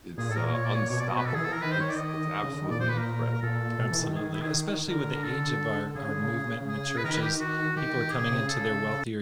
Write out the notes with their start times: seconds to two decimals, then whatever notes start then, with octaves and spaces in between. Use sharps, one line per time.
0.18 A#2 G#4
0.29 A2 A4
0.36 A#4
0.41 A#2
0.54 C#5
0.64 D5
0.75 C#5
0.90 B2 C#5
1.00 D5
1.08 D#5
1.17 B4
1.26 B2 A4
1.33 D#3 E3 G#4
1.44 A4
1.50 E3 A#4
1.62 D#3 B4
1.72 C5
1.80 C#5
1.89 D5
1.98 D#5
2.43 C#3
2.52 D3
2.61 D#3
2.70 A#2 D5
2.80 C5
2.89 B4
2.98 A#4
3.33 A#4
3.42 A#2 A4
3.79 B2
3.91 E3
4.03 D#3
4.15 G#4
4.33 E4
4.42 G#4
4.88 D3 A#4
5.24 A4
5.95 C#3 G#4
6.08 D3
6.20 C#3
6.68 G#4
6.98 B4
7.04 D#3 A#4
7.13 B4
7.22 G4
7.40 F#4
7.76 D#3 G4
8.12 G#4
8.21 C#3
8.31 C3
8.39 C#3
8.49 A4
8.84 C#3